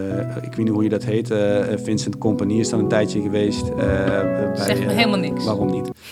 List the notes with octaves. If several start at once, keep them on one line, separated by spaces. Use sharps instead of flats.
B2 E4 E5
G#3 B3
B2
G#3 B3
C#3
B3 B4
G#3 B3
F#4
G#4
F#3 F#4
C#3 E4
G#3 G#4
G#3 B3
B3 B4
B4
B2 C#4 C#5
C#5
E5
F#3 C#4 C#5
G#3 G#4
B2 B3 B4
G#4
B3 B4
F#3 C#4
B3 B4
C#3 F#4 F#5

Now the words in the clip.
ik weet niet hoe je dat heet, eh, Vincent Compagnie is dan een tijdje geweest. eh, bij, Zegt me helemaal niks. Waarom niet?